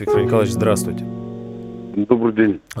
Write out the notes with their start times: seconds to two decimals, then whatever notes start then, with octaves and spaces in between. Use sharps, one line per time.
0.07 G#4
0.14 A#2 F#4
0.56 F#3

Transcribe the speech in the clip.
Виктор Николаевич, здравствуйте. Добрый день.